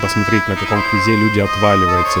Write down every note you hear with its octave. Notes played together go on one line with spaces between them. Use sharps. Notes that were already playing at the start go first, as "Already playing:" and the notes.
Already playing: E4
D#4
E4
C5
D#5
A4
C5
C#5